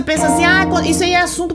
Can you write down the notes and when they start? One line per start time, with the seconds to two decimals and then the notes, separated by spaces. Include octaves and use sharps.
0.16 F2 D#3 C#4 F5 A#5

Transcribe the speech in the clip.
pense assim: "Ah, isso aí é assunto